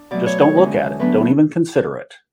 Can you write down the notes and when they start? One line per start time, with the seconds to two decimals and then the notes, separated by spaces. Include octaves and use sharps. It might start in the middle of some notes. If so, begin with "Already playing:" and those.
Already playing: D4
0.11 B2 F#3 A3 D5
0.26 C#5
0.41 C#5
0.55 E2 D3 G#3 C#4
0.99 A2 F#3 B3 D4 B4